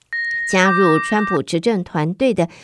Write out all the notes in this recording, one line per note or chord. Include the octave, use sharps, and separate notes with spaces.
A#6
D6 G6